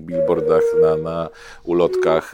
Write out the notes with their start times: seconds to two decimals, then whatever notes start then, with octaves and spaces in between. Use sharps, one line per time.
0.12 C#5
0.25 B4
0.39 A#4
1.88 F#4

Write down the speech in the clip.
billboardach, na, na ulotkach